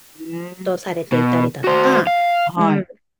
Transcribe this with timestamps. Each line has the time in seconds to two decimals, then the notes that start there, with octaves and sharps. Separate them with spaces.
1.12 B2
1.64 F#4 C5
2.07 F5